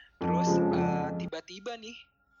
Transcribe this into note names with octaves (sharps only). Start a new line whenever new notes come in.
F2
C#3 F3 G#3
F2